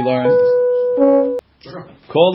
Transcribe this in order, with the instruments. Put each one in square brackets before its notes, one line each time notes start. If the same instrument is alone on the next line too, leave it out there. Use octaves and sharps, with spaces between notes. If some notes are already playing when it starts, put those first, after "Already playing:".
Already playing: [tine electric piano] G#5
B4
[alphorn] C#4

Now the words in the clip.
learned. Kol